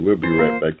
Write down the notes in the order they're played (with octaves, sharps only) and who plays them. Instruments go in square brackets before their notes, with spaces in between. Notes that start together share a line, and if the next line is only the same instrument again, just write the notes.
[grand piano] E3 [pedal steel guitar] C5
[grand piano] A#3 F4 A#4 F5